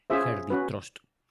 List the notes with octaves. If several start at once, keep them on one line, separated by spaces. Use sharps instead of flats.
C#4 F4 G#4 C5 E5
C#4 F#4 B4